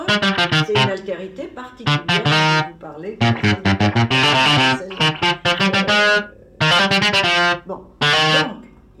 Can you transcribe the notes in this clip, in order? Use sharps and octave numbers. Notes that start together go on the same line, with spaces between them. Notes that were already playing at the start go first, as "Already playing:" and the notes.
G#3
G3
F3
D#3
C3
D3
F3
D3
D#3
A#2
G#2
G2
G#2
A#2
C3
D3
C3
D3
C3
D#3
F3
F3
G3
G3
G#3
D#3
F3
G3
G3
G#3
G3
F3
D3
D#3